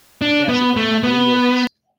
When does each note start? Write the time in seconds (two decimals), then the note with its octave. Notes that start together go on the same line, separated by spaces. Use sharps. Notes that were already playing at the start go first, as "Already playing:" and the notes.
0.22 D4
0.49 B3
0.76 A3
1.03 B3